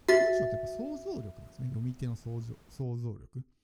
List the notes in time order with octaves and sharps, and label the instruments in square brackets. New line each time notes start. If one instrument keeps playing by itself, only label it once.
[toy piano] F#4 [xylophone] E5 A6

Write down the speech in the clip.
文章ってやっぱ想像力なんですね。読み手の想像想像力。